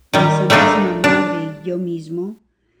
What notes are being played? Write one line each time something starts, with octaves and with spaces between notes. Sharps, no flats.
D#3 G3
G3 A3 A#3 D4 D#4
D4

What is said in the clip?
mi Santísima Madre y yo mismo,